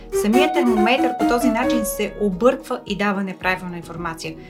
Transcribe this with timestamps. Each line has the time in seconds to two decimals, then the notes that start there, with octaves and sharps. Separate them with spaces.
0.12 G4
0.33 F#4 F#5
0.55 F4
0.66 F#4
0.77 F4 F#5
0.98 E4 F#5
1.20 D#4 F5
1.41 D4 E5
1.63 D#4 C#5